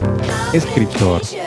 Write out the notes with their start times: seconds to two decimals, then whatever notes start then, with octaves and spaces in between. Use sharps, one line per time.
0.01 C2 G2 A#2 G3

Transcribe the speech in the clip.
escritor,